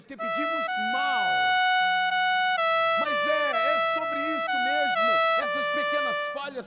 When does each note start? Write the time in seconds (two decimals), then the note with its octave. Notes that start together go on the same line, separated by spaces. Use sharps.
0.21 E5
0.69 F#5
2.11 F#5
2.58 E5
3.05 D5
3.53 E5
4.00 E5
4.48 F#5
4.96 E5
5.42 D5